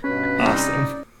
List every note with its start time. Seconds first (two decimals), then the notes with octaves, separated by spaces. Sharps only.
0.04 G2 B2 C#4 B4
0.46 C2 D#4 D5